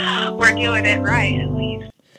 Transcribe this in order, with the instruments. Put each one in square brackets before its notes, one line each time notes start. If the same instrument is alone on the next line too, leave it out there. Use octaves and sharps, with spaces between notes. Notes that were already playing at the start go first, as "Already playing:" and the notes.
Already playing: [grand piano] F#3
A3
G2
G2
C4
G1
B2
A3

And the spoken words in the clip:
we're doing it right at least.